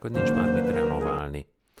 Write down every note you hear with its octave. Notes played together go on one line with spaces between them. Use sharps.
D#2 C#3 F#3 A#3 D4 C5
C5
C5
B4
B4
A#4
G#4